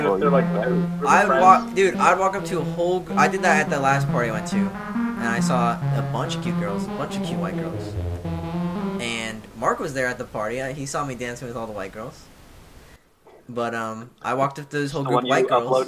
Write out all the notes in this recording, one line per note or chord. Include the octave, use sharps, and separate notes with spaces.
F3
G3
A#3
G3
E3
E3
G3
G3
F3
C#3
E3
F3
G3
G#3
A#3
G3
F3
C#3
E3
F3
G3
G#3
G3
E3
F3
E3
G#2
F2
E3
E3
F3
G#3
G3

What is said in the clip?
Even if they're like with a group of I would friends? walk, dude. I'd walk up to a whole. gr- I did that at the last party I went to, and I saw a bunch of cute girls, a bunch of cute white girls. And Mark was there at the party. He saw me dancing with all the white girls. But um, I walked up to this whole The group one of you white girls.